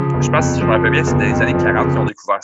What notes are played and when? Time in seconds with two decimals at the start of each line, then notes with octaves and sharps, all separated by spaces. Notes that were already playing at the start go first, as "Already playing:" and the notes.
Already playing: C#3 F3
0.14 G1
0.38 F2
0.61 F3
0.84 C#3
1.07 G1
1.31 F2
1.54 F3
1.78 C#3